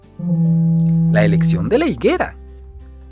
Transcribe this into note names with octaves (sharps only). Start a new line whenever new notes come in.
F3
E3